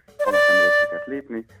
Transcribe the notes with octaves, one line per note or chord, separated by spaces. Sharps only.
D5
C5
D5